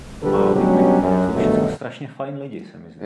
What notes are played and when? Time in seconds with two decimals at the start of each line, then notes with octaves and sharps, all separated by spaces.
0.23 A#1 D3 G3 G4 A4 B4
0.54 B2 F#3 G3 C#4 D4 G4
1.01 F#2
1.35 G2 B2 D3 D#3 F#3 A3